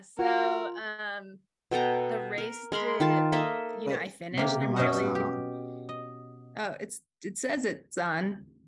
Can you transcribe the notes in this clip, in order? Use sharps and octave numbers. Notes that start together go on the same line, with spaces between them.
F4 F#4 A#4
B2 A4 G5 A#5
A#4
G#3 A#4 B5 C6
D#3 F4 A5
A#3 A4 D#5 E5
C3 A#3 G4
F#2 B2 C#4 C5 D#5 F#5
G4
D#5